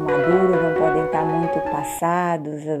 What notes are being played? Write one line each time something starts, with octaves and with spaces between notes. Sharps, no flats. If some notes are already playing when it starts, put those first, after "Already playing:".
Already playing: F#4
B4
F5
E5
F#4
B4 F5
F#4
F#5
B4
G#5
F#4 A5
G#5
C#5 G#5
D#4 A5
G#5